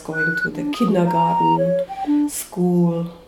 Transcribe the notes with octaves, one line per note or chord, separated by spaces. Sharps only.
F#6
D4
D#6
F#4
A#5
C#5
G5
D4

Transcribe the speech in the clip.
going to the kindergarten, school,